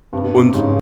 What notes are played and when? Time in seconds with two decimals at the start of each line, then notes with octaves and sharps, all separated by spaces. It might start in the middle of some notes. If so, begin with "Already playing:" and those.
0.12 G2 C3
0.23 B2
0.33 C3
0.54 G#2 C#3